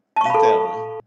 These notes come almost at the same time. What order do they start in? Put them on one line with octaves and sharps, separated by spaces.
A5 C#6 F5 B5 A4